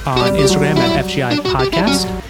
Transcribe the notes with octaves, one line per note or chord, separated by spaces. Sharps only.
F#4
G3 G4
G4
G3
F#3
G3 E4
D4
F#4
G4
E4
G3
F#3 C#4